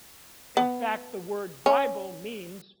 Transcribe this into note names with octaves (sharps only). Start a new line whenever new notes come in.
B3
C#4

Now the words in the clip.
In fact, the word Bible means